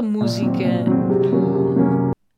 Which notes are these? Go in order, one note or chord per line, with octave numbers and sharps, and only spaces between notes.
A#2
F#3 C4
A#2
F#3 C4
C3
F#3 A#3 C#4
C3
F#3 A#3 C#4